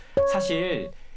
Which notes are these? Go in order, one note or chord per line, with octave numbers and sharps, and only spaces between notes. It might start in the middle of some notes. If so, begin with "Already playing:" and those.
C#5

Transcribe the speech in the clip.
사실